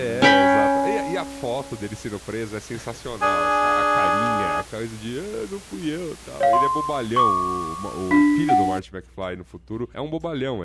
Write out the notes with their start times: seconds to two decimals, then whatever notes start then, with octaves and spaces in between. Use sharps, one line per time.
0.22 C#4 C#5 G5 B5
3.21 D4 G#4 G#5
6.40 C#5 F5
6.53 C6
7.16 C#6 D6
8.11 D4 B6
8.49 F#5